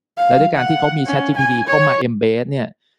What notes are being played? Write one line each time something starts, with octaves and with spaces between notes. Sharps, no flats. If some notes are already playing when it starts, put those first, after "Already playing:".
F5
F#5
C#4
G#5
C#5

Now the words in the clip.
แล้วด้วยการที่เขามี Chat GPT เข้ามา embed เนี่ย